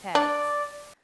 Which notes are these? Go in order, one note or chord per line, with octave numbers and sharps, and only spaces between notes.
D4 D5